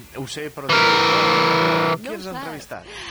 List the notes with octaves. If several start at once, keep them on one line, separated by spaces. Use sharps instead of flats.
E3 A#4